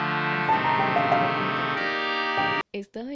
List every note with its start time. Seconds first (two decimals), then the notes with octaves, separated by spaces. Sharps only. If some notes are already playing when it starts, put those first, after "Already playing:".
Already playing: D3 F3 A3
0.48 C3 D#3 A3 C4 A5
0.64 A#5
0.79 G5
0.96 F5
1.12 F5
1.74 A#3 D#4 G4 A#4 D5
2.37 G5